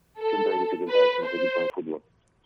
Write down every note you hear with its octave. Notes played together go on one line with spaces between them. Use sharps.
A4
B4
C5